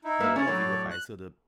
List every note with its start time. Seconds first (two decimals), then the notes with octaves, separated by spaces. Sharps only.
0.04 D#4 E4
0.20 A#3 B4 E5
0.36 C#4 C#5 D5
0.47 A2 F#3
0.91 F#6